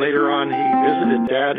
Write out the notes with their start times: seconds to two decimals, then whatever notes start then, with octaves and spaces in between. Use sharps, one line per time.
0.16 E4
0.31 G#5
0.52 G5
0.72 C4
0.88 F4
1.04 A#3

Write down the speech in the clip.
later on, he visited Dad